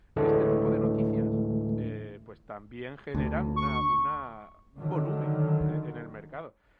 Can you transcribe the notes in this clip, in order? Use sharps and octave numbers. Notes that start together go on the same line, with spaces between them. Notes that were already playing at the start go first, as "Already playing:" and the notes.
D2 A2 D3 E3 G#3 A3
D2
C#6
D3 D#3 F#3